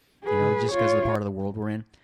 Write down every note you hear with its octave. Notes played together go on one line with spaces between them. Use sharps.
G#4 B4
F4 C#5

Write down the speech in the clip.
you know, just because of the part of the world we're in.